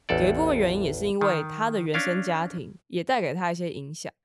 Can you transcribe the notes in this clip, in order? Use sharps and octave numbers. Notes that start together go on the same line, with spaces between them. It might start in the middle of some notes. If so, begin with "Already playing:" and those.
A1 E2 A4 D5
D#3
C#4 D4 F5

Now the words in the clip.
有一部分原因也是因为他的原生家庭也带给他一些影响。